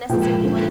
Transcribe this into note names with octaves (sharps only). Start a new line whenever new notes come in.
A#2 F3 G#3 G5
D3 F3 C4